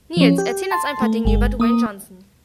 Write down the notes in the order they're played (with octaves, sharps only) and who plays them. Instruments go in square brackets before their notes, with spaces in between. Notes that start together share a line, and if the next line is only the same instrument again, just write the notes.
[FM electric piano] F3 C#4
G4
A5 C6
A3
G1 G#3
A#3 D#6